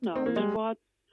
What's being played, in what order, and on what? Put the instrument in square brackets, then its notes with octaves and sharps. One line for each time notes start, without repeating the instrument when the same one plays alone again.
[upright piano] C4
A#3
[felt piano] G3 [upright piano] G#3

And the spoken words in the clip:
Genau, im Sport.